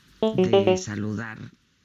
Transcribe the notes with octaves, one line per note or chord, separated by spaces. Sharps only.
A3
F#3
G3
F#3